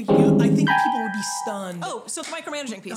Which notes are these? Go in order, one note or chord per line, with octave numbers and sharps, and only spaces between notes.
D#3 E3 G3 G#3 C4 C#4
G5 G#5 A#5 B5 G6